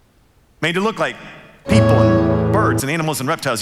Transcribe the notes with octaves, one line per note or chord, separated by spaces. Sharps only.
E2 A2 E3 C#5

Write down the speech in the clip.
made to look like people and birds and animals and reptiles.